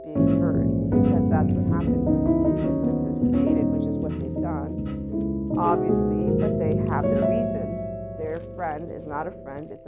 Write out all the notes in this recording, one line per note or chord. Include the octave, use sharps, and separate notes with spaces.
A#1 G#2 E3 C#4
A#1 G#2 E3
G#1 F#2 C#3 G#3 B3
G#1 F#2 C#3 G#3
C#2 C#3 E3
B3
C#2 C#3 E3 D#4
E4
D#2 D#3 F#3 D#4
C#4
D#2 D#3 F#3 B3
E2 B2 G#3 B3
C#4
D#4
E2 B2 G#3
E2 D#3 F#3
E2 D#3 F#3 D#4
C#2 C#3 G#3
C#2 C#3 G#3 E4
C#2 B2 G#3 D#4
G#4
F#4
C#2 B2 G#3 G#4
A#1 G#2 D#3 F#3 A#4
A#1 G#2 D#3 F#3
A#1 G#2 F#3 C#5
E5